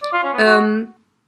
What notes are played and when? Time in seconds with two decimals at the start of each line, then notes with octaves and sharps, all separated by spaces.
0.02 D5
0.13 F4
0.23 C#4
0.34 B3
0.44 F#4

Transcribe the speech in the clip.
Ähm,